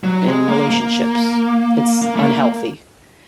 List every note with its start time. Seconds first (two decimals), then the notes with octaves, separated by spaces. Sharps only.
0.04 F#3
0.26 G#3
0.48 A#3
0.70 A#3
2.02 A#3
2.16 A3
2.24 A#3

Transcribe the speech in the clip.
in relationships. It's unhealthy